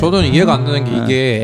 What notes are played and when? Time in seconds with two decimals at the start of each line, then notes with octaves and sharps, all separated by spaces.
0.21 F#2
0.32 E3
0.43 A3
0.53 B2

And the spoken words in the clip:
저는 이해가 안 되는 게 네. 이게